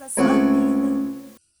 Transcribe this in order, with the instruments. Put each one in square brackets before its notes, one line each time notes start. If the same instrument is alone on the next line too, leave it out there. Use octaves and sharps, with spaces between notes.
[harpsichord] C#2 A3 C4 C#4 F#5